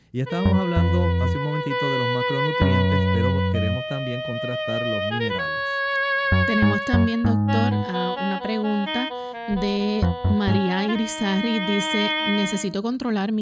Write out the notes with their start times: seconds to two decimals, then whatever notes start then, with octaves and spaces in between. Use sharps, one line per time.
0.26 B4
0.30 A#4
0.45 F#2
0.53 B4
0.76 F2
1.70 B4
2.61 F#2
3.54 D#5
5.11 G#4
5.20 A#4
5.29 B4
5.39 C#5
6.32 F#2
6.62 G#2
6.93 F#2
7.25 G#2
7.47 C#4
7.71 B3
7.93 B3
8.16 C#4
8.40 B3
8.63 C#4
8.86 D#4
9.10 B3
9.33 A#3
9.56 B3
9.78 B3
10.02 F2 B3
10.24 F#2
10.47 G#2 C#4
10.88 F4
10.95 D#4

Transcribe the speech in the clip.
Y estábamos hablando hace un momentito de los macronutrientes, pero queremos también contrastar los minerales. Tenemos también, doctor, ah, una pregunta de María Irizarri. Dice, necesito controlar mi